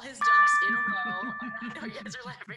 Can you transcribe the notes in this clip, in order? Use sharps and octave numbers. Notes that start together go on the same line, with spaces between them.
D6 A6